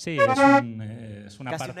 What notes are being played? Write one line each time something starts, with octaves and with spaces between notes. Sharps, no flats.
C#5
C4
C#4